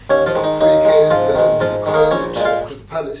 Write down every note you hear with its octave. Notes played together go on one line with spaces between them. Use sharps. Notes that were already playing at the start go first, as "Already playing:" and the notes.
D#2 C#4 C#5
F3 F4
D#3 G#3
D#4
D#2 D#4
D#3 G#3
G#2 F3 F4
D#3 G#3
G#2 F3 F4
D#3 G#3
A#3 A#4
A#1 C#4 C#5
A#2 G#3
F4 F5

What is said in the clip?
he's got three kids, and he's a coach of Crystal Palace.